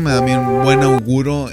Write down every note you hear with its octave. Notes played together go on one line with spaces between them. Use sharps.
G4 C5 G5
C5
F4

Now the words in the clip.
me da a mí un buen auguro